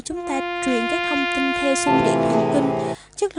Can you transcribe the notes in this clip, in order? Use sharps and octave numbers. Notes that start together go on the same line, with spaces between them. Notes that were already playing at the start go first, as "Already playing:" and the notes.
F4
A2 C3 E3 G4 A5
D4 G4 G#4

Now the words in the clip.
chúng ta truyền các thông tin theo xung điện thần kinh, chất